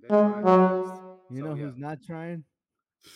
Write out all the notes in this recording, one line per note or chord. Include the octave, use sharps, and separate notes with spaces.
G#3
F#3